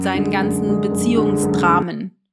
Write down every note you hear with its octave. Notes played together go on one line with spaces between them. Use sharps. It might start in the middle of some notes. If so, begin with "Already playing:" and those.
Already playing: F#2
D3 G#3
F#2
D3 G#3
F#2
D3 G#3
F#2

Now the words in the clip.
seinen ganzen Beziehungsdramen.